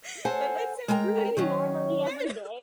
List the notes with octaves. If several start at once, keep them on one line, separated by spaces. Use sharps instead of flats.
A4 C5 F#5 G#5 A5
G#3 A#4 G5 G#5 A#5
D#3 F#3 C#4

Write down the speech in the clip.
but what's so funny? Normally every day.